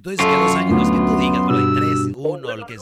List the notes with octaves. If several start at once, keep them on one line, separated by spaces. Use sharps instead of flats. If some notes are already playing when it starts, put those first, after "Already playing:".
F#2 F4 A4 C#6
D2 B3 C6
G2 B2 E6